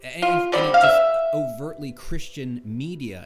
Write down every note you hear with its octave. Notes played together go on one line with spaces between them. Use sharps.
F4
D3 G3 C4 D5
F5
E5